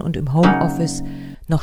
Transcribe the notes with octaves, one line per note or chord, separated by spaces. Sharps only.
C#3 F#3 A#3 D#4